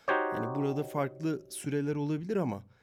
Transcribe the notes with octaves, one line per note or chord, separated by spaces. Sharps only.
D#4 F#4 G4 C5 C#5